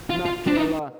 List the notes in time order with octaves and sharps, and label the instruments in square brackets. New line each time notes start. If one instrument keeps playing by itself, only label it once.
[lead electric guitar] F4
F4
D4
D#4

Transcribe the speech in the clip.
naquela